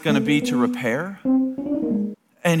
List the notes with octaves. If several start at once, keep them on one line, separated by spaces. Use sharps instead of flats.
A3
A#3
B3
C4
C#4
D4
D#4
A#3
G#3